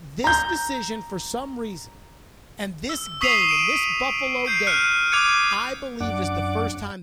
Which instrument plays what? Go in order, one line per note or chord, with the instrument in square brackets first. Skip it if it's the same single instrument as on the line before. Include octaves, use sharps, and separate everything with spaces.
[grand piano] A#5 G6
[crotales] E6
C#6 D#6 B6 C7 D#7 F7
D7 E7
G6 C7 D7
F6 F#6 C#7 D#7
D6 F#6 G#6 C#7 D#7
[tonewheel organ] F#2 D4 F#5 D6